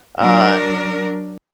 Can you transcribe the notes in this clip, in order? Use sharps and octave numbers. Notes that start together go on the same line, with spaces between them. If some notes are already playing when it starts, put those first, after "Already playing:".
F#3 D4 A#4